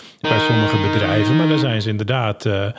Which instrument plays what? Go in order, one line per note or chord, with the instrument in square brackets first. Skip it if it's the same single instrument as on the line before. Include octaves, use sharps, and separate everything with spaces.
[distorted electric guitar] D#4 A#4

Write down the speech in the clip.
bij sommige bedrijven. Maar daar zijn ze inderdaad